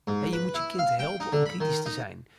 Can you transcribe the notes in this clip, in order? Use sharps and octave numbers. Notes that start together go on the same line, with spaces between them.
G#2
B4
E4
F5
G5
D#4
D3
B5
D#3
D#4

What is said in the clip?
je moet je kind helpen om kritisch te zijn.